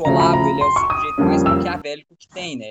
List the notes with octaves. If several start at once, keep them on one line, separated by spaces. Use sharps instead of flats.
D2 C#3 F3 A3 A#5
B5
A#5
C6
C#6
D#6
F2 D3 G3 A#3 C#4
E6